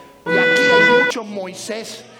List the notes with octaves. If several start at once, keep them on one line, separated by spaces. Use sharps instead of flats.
B4